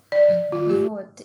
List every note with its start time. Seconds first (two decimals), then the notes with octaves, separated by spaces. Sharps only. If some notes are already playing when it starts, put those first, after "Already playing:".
0.12 D5
0.52 F4
0.70 G4